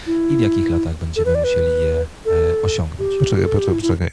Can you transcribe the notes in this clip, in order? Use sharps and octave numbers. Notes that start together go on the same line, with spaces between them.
E4
A4
B4
D5
B4
A4
G4
A4
G4
E4
E4